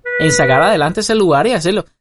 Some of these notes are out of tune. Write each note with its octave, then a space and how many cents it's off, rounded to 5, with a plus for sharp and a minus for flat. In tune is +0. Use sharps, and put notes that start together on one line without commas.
B4 -20